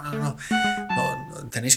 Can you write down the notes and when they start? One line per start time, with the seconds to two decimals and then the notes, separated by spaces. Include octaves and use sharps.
0.13 A3
0.51 A3 F#5
0.64 G#3
0.77 G#3
0.90 F#3 A5